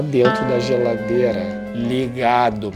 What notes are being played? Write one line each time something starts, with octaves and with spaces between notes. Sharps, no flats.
G#3 A3 C5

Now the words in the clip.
dentro da geladeira, ligado,